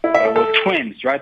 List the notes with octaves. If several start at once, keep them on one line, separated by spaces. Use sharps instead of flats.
E4
E5
A4
A4